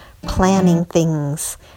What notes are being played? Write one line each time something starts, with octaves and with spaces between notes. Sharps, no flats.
A#2 D4
F3 A#3 D4